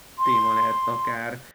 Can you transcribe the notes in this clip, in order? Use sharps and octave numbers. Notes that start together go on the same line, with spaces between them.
C6